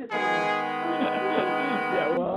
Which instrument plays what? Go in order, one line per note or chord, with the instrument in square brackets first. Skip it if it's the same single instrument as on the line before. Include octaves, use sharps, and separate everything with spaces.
[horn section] D#3 G#3 B3 G#4